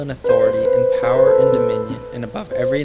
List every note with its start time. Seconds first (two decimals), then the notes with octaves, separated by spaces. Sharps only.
0.24 B4
0.29 C5
0.47 C5
0.65 B4
1.03 C5
1.16 B4
1.27 A4
1.39 B4
2.51 C5